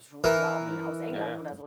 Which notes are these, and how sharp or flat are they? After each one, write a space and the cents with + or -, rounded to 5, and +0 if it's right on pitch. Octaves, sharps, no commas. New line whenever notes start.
E3 +0 A#4 +0